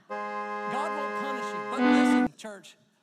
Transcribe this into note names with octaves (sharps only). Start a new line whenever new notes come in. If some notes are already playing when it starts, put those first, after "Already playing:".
G#3 G#4 C5
B3 D4